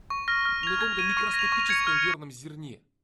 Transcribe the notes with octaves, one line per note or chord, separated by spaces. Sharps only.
C#6
F6 A#6
F6
G#6 F7
G#6
D#7
C#6
A#6
F7
C#6
G#6 C#7 F7
F6